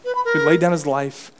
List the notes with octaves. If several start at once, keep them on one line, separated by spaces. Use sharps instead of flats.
B4
B5
A#4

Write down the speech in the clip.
who laid down his life